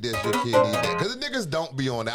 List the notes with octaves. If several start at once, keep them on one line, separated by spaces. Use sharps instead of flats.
C#4 D#4
F3 G#3
B3 C#4
A#2 C4 D4
C#4 D#4
F3 G#3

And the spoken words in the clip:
this, your kid need that? Because the niggas don't be on that.